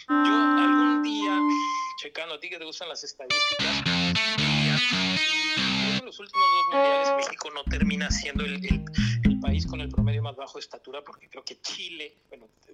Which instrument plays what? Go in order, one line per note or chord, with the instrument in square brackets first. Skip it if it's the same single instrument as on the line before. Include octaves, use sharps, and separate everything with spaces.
[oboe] C4 [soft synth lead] D4
[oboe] C6
[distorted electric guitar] D5
C#2
F2
A3
D2
B3
F#2
D#4
C2
[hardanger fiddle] C#6
C#4
[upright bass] C2
F#3
A#3
F#3
D#3
A#2
C4
E2
C2
A2